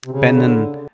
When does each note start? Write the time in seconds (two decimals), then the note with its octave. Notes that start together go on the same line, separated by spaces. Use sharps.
0.05 C3
0.11 C#3
0.32 D3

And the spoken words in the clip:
Bannon